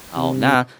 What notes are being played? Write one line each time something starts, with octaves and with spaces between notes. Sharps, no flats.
C3